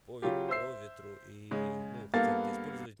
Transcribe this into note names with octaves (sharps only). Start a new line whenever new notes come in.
C#3 F#3 F4 G4
C5 E5 E6 C7
C#3 G#3
G2 A#3 B3 A4 F5 A6